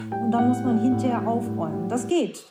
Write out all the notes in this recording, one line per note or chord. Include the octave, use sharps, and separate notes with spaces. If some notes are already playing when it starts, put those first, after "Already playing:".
Already playing: A2
G3 G5
A2 F#5
G3
A2
G3
A2
G3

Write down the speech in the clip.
Und dann muss man hinterher aufräumen. Das geht.